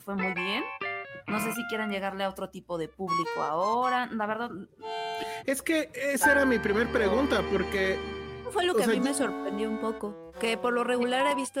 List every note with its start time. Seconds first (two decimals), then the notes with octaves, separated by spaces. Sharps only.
0.19 A4 B4 F#5
0.36 C#5 G5 A5 C6 C#6
0.81 G4 D5 F5
1.05 C#5
1.28 D#3 F3 G3 E4 F4
1.55 F5
3.08 C#6
3.25 A#4
3.61 C6
3.83 C#6
4.83 A4 F5 G5
6.23 D#2 G4 A5 G6
8.86 A3 C#4 F#5
10.02 E3
10.34 F#3 C5
11.20 B5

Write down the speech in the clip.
fue muy bien. No sé si quieran llegarle a otro tipo de público ahora, la verdad. Es que esa era mi primer pregunta, porque. Fue lo que a mí me sorprendió un poco. Que por lo regular he visto